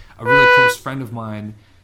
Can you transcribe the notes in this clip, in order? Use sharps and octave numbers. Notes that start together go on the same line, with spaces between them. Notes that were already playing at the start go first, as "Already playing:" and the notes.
B4